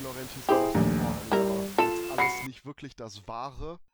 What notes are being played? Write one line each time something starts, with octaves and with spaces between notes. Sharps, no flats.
E4 G4 G#4 C5
A#1 D#2 A3
G3 E4 A#4
F4 A4 E7
F#4 B5 C7 C#7